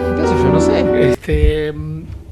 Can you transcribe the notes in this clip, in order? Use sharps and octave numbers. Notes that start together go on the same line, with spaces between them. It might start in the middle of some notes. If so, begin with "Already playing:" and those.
Already playing: E2 G4 B4
F#4 A#4
C#3 F#3
D4
E4
E2 D4 F#4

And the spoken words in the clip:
¿Qué sé yo? No sé. Este...